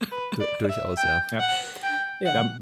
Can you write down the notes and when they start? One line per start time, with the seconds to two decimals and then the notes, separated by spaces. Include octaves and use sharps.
0.12 B4
0.40 D5
0.69 E5
0.98 G5
1.40 F#5
1.83 G5
2.26 F#5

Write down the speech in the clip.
Du, durchaus, ja. ja. Ja. Wir, haben,